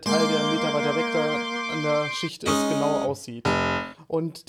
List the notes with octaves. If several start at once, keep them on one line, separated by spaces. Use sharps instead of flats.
G#3 A#3 C6 D6 G6
G#3 C#4 D#4
F1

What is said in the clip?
Teil, der einen Meter weiter weg da an der Schicht ist, genau aussieht. Und